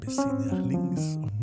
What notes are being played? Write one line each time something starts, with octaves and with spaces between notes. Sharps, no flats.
C4
C#4
C4
F#3
F3
D#3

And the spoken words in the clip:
bisschen nach links und